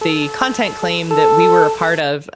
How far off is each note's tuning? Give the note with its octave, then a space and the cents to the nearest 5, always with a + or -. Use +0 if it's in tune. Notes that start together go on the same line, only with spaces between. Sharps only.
A4 -20
A4 +5